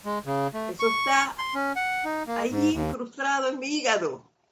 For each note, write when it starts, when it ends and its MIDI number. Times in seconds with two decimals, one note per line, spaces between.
0.06 0.19 56
0.26 0.48 49
0.54 0.69 57
0.80 1.24 85
1.38 1.54 84
1.54 1.72 61
1.76 2.04 78
2.05 2.23 63
2.27 2.43 58
2.51 2.69 44
2.73 2.91 39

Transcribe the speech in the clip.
Eso está ahí incrustado en mi hígado.